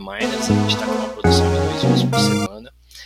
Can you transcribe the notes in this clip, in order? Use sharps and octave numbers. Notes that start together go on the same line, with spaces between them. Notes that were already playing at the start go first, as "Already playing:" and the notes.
A3 B3
G#2
C5
F2 D#3 C#4 G#4 F#5
C3 F#3 A#3 B3
G#2 A#4 F5 D6